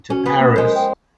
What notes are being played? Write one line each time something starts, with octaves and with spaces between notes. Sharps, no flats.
C#4 F#4
B3 B4
A#3
G#3 A#4 C5
G5